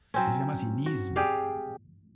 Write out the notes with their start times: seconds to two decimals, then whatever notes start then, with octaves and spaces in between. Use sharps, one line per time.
0.14 F#3 C4 C#4
0.86 F#4
1.16 G4 G#4 D5 F5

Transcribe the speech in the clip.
eso se llama cinismo.